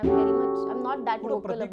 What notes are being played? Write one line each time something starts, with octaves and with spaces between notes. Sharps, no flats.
C#4 F#4 G4 A4